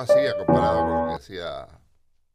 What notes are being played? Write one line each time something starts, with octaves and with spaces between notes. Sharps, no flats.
D5
E2